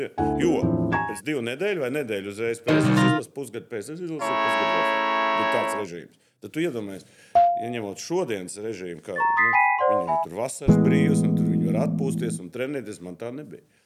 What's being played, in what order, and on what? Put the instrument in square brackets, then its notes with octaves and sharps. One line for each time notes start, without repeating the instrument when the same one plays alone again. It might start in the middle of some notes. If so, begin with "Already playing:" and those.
[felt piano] D2 A3 E4 F#5 G#5
A#3 C4 D#4 F#4
E2 A2 F3 C4 D4
G#5 A#5 C#6 G#6 E7
[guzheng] D#3 [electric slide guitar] F#3 G4 D#5
[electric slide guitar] C3 G3
[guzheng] F4 A#5
[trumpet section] A3 C#4 E4 G#4 C#5 A#5
[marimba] F5
[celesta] A#5 C#6 A6
C6 D#6 A6 B6 C7
G5 G#5 B5 B6 C7 D#7
C5 D5 F#5 C6
E5 G#5 B5
[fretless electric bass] A2 E3 G#3 B3